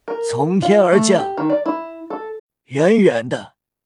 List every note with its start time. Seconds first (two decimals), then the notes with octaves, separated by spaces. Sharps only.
0.08 A#4
0.62 F4
0.92 A3
1.16 G4
1.37 D#3
1.50 D5
1.66 E4
2.10 A4